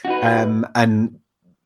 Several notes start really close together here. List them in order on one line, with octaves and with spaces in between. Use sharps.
F#4 D#4 B4